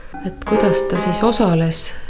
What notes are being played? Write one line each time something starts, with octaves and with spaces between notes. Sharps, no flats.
C#4
G#3
G3 E4 G#4 C5
G#3 F#4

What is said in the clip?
et kuidas ta siis osales